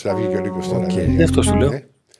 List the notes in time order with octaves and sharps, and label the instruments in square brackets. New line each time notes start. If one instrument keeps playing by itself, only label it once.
[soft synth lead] F#3
[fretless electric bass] F1 B2 C4
[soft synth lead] G#3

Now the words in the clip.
Θα βγει και ο Νίκος τώρα. Οκ. δηλαδή. Ναι, αυτό σου λέω.